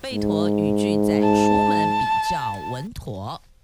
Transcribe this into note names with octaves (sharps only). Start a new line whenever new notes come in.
G#2
A5